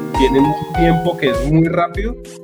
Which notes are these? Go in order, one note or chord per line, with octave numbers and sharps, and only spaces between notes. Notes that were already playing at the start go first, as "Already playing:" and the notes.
Already playing: D#3 A#3
A#5
A#5
G#5
F#5
C#5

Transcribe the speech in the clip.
Tienen un tiempo que es muy rápido